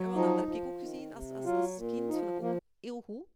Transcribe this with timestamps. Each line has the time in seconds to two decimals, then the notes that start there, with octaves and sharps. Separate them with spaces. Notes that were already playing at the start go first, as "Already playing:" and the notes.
Already playing: F#3
0.15 F3 D#4
0.47 F3
0.80 D#3
1.13 C3
1.44 F#3 F4
1.77 A#2
2.09 F3 D#4
2.42 F3 A#3